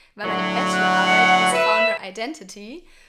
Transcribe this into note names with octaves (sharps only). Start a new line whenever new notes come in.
A2 D3 F#3
F#6
F#5
B4 E5